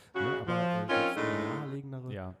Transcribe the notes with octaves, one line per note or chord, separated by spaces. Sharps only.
C#3 F#4
F3
C4 C#4 D#4 F4 A#4 C#5
A2 D#3 G#3 A3 D4 D#4